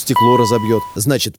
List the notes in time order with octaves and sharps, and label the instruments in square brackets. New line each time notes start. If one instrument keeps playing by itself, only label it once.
[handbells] B5